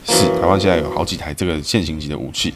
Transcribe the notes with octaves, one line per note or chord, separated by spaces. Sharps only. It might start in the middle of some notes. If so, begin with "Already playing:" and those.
F#2 E3 F3 A#3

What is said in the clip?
是，台湾现在有好几台这个现行级的武器。